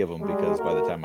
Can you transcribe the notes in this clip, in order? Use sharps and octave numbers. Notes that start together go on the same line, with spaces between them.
G3 G#3
A3 F#4 A#4